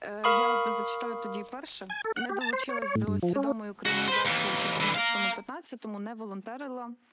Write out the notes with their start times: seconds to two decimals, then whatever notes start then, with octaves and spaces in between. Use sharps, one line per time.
0.24 A#4 F5 B5 C#6 D#6
1.90 G#5
2.04 A4
2.16 F#5
2.29 G4
2.41 A5
2.53 C5
2.69 C#5
2.82 C#5
2.95 A2
3.07 G2
3.23 F3
3.36 C#4
3.85 C#3 F#4
4.08 B4 C5
4.25 D#2 E3
4.80 D3 E3
4.95 A#4 F5